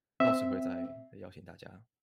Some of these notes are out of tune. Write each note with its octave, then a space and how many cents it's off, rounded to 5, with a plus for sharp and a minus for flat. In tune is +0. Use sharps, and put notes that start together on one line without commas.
C4 -15 E5 +0